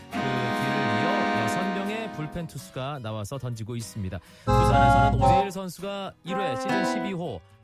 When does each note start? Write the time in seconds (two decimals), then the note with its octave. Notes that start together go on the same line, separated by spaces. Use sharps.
0.13 G3 G#3 B3 D#4 F4 G4
4.47 A#1 G#2 B2 G#4 C5 E6
4.72 C#4 F5
5.21 F#3 C4
6.28 C4
6.69 B3 E4